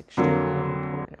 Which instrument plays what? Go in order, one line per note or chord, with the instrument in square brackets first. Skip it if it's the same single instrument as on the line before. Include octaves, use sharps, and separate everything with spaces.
[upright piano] F2 D3 F#3 A#3